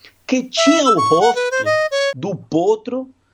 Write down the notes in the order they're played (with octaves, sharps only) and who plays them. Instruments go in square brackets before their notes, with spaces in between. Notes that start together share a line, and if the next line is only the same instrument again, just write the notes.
[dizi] E5
E6
C#6
F#5
B4
C5
D#5
C#5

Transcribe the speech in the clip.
que tinha o rosto do Potro